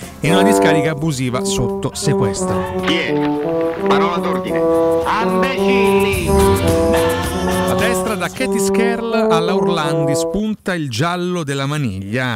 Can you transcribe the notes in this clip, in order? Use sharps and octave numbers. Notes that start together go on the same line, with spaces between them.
G2
G3
G3
F#3
F#3
D3
E3
G3
F#3
E3
F#3
G3
G3
E3
F#3
G3
A3
G3
E3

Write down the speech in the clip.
in una discarica abusiva sotto sequestro. Chi è? Parola d'ordine. Ambecilli! A destra da Katie Skerl alla Orlandi spunta il giallo della maniglia.